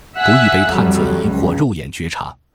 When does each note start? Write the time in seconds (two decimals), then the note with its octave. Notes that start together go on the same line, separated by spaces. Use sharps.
0.16 E5 F#5 G#5 E6 F#6
0.68 F2 F#3 G3
1.29 C#2